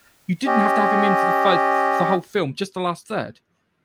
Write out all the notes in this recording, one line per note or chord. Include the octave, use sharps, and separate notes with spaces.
C#4 G4 D#5